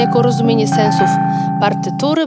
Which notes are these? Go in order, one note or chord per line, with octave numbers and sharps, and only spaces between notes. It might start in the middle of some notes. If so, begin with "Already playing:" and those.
Already playing: C#3 E3 G3 C#4 F#5 G5
C#3
C#4
E3 G5
A5
G3 G5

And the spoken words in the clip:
jako rozumienie sensów partytury,